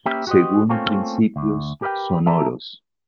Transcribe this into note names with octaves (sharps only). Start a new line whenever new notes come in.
A#3 C#4 G4 B4 E5
F#4 G4 B4 C5 D#5
A3 A#3 C4 C#4 F4 A4
D2
G4 A#4 B4 E5 G5
A4 E5 A5 A#5